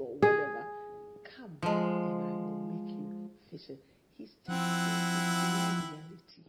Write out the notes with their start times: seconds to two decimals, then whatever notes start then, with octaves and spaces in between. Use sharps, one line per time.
0.22 G#4
1.63 F3 G#3
4.48 F3 C4 E4 F#5